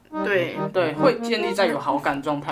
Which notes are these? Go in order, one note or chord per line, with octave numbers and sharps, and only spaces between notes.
G3 D#4
C3
D#3 G3 D#4
C3
D#3 G3 D#4
A#3
F4 A#4
A#3